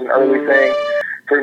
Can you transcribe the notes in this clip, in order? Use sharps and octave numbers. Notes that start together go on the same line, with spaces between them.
D3
D5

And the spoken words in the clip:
an early thing for